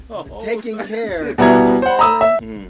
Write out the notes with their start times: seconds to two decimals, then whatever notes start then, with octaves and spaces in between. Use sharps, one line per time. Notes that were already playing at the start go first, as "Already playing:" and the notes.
1.38 B2 G3 B3 E4 A#5 G#6
1.82 C5 F#5
1.99 A#5 B5 D#6 E6
2.21 E5